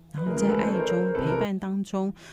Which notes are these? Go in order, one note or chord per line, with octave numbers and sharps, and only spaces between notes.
B4
D2 C#3 E3 G#4 A#4
G#4 A#4
A4 B4
C5
C#5
A#4 C5
C2 C3 E3 A4 B4
A#4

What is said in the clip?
然后在爱中陪伴当中，